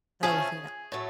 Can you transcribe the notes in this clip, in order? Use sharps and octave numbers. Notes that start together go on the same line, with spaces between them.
C#3 F3 A3 C#4 E4 G#4
A2 F#3 A3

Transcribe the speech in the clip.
traducida.